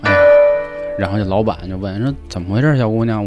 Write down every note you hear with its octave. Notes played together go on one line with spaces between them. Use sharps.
D4 A4 B4 D5 D#5 G5